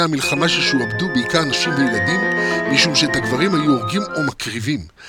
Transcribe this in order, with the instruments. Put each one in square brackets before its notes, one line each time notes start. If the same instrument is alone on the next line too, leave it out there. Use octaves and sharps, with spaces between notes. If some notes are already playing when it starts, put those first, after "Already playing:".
[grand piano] F3 [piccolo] D#7
[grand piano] F3 [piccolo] A6
[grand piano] B3
[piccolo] G#6
[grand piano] G#3
[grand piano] F3 [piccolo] A6
[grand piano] G#3
F3
G#3
G#3
F3
[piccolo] F#6
[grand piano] B3 [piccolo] G6
[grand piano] F3 [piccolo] G#6
[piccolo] A6
[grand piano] F3 [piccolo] A#6
[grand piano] B3
F3
G#3
E4
A3
C4
E4
[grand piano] F3 [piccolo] A#6
[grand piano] A3 [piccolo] A6
[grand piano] F3 [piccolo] E6
[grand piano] E4 [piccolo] D#6
[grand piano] C4 [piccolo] D#6
[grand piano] F3 [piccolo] D#6
[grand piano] C4 [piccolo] E6
[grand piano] C4 [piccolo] F6